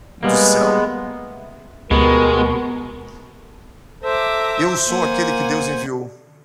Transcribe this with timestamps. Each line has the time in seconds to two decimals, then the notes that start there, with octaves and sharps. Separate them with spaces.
0.23 G3 G#3 A#3 B3
1.91 D2 B2 G#3 G4 A#4
4.03 A4 C5 E5 A#5 D6
4.89 A#3 F#5 G#5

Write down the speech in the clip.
do céu. Eu sou aquele que Deus enviou.